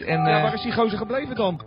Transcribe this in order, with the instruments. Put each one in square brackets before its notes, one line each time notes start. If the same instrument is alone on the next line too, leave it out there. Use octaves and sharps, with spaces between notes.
[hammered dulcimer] G4 F#5 G5